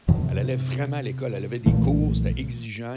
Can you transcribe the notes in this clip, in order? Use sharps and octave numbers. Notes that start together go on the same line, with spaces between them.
F2 A2 D3 D#3
C3
B1 A#2 E3 A3